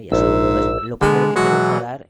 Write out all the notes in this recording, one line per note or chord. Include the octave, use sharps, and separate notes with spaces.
A#1 G#2 E6
D3 G#3 B3
B2 E3 F#3 G#3 F#4